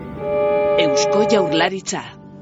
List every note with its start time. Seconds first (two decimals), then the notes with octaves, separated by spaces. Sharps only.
0.20 G#4 D5